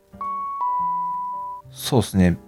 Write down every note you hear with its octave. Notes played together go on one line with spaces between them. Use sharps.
C#6
B5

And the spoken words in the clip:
そうですね。